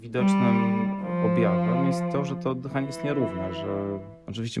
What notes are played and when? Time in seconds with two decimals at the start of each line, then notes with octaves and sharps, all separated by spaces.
0.18 G3
1.02 F3
2.69 E3